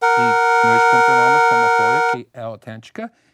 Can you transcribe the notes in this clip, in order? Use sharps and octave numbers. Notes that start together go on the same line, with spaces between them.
A#4 F#5